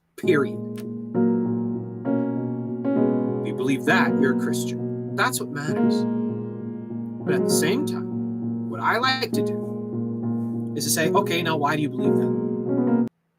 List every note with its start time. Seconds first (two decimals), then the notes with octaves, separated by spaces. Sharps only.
0.23 A#2 G#3
0.53 A#2
0.84 A#2
1.14 A#2 F#3 A#3
1.45 A#2
1.75 A#2
2.05 B2 A#3 C#4
2.36 B2
2.66 B2
2.85 C#4
2.96 B2 G#3 B3
3.26 B2
3.57 B2
3.87 B2 A#3
3.97 B3
4.07 F#3 A#3
4.17 B2
4.48 B2
4.78 B2
5.08 B2
5.38 B2
5.68 A#2 G#3
5.76 A#3
5.83 G#3
5.99 A#2
6.29 A#2
6.60 A#2
6.90 A#2
7.20 A#2
7.27 F#3
7.39 G#3
7.50 A#2 F#3 A#3
7.81 A#2
8.11 A#2
8.42 A#2
8.72 A#2
9.02 A#2
9.33 A#2 G#3
9.62 A#2
9.92 A#2
10.23 A#2
10.53 A#2
10.84 A#2
11.03 F#3
11.14 B2 G#3
11.44 B2
11.74 B2
11.98 G#3
12.05 B2 F#3 A#3
12.35 B2
12.66 B2 C#4
12.77 B3
12.87 A#3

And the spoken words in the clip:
Period If you believe that, you're a Christian. That's what matters. But at the same time, what I like to do is to say, okay, now why do you believe that?